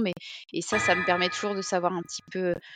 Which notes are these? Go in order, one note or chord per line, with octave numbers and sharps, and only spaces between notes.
D#6 G#6 A6 B6 D7